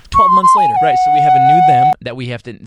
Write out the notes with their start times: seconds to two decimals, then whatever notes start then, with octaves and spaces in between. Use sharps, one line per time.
0.14 C#6
0.28 C6
0.43 C6
0.57 G#5
0.72 G#5
0.76 F#5